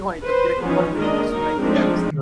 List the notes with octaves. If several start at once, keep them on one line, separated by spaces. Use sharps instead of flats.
B4 C5
E3 F3 B3 C#4 D#4
D#3 G#3 A#3 D4 A#4 D#5
F#3 D#4 A#4
F3 G#3 A3 C4 D4 D#4